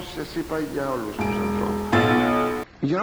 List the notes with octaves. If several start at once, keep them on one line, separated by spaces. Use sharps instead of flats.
E1 D7
B1 B3 F4 E6 A6